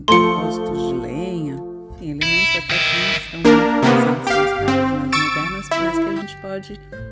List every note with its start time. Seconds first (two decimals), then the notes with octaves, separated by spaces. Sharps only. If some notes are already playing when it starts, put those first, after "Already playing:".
0.08 F3 A3 C6 C#7
2.22 E4
2.70 D#3 E4
3.45 A#3 D4 A#4
3.82 C3 A#3 B3
4.27 G4 F5
4.68 C4
5.12 C#6 E6 A6 D7
5.71 E4